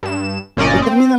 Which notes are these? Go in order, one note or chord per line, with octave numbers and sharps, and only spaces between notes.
G2 E7
G1 A#2 C#4 D5 D#5
C4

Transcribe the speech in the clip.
Ahí termina